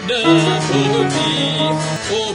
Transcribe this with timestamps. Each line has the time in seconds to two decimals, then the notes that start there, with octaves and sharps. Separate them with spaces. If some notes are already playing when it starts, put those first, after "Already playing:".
0.24 D#3 E4
0.46 F#4
0.69 C#3 F#4
0.84 G#4
0.99 F#4
1.14 D#3 D#4
1.37 C#4
1.59 D#4